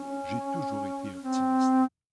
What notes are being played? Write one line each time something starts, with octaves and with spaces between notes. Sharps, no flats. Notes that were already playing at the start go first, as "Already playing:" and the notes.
Already playing: C#4
C4